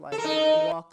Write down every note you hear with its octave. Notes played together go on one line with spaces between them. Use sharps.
A4
A#4
D#4